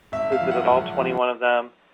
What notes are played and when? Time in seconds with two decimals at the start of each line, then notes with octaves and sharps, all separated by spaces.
0.12 G#1 E5
0.32 F5
0.41 F#2 C#3 F3
0.51 F#5
0.71 G#1
0.99 C#3 F3